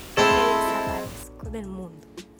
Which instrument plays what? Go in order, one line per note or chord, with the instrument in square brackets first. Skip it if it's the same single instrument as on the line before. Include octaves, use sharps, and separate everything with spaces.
[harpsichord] G#3 C4 [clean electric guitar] E4 A4